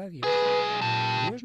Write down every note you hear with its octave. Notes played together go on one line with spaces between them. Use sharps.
B1 G#4 B4
A#2 G4 A5